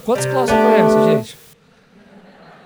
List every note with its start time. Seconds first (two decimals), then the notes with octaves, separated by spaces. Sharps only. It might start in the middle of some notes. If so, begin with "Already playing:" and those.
0.15 C3 G3
0.48 A3 B3 D4 G4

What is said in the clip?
Quantos Klaus você conhece, gente?